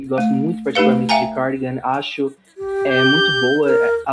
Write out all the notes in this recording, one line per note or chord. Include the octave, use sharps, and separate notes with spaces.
A3
A3 D#4 G4 B4 F5
E5 F5 G5 G#5 A#5
G4
G6
A#4